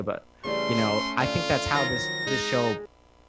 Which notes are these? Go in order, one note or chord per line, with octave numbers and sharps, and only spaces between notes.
C#3 E3 G3 A3 C#4 C6
D3 F4
D#3 F3 F#3 A#6
G#3 D#4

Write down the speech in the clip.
But, you know, I think that's how this this show